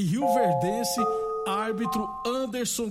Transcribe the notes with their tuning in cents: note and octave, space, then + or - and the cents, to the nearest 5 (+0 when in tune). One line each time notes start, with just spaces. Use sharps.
C5 +35 F5 +25 G#5 +40
A4 +0 F#5 -20 D#6 +0
G5 -35 C6 +10